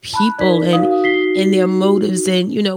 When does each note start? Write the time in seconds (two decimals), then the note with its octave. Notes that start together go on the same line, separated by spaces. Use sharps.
0.14 A5 B5 F#6
0.39 D#4 A#4 D5 B6
0.73 D#4 F#4 F5 D#6
1.04 B6 C7 G7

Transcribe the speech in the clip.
people and and their motives. And you know,